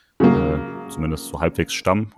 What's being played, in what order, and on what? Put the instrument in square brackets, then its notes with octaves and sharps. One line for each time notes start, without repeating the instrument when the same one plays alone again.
[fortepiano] C#3 F#3 A#3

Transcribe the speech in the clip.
äh, zumindest so halbwegs Stamm.